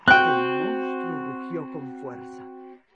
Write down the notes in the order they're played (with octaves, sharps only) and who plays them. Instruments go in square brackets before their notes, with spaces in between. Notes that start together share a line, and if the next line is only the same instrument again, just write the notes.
[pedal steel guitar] C4 F#4 [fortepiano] G5 F#6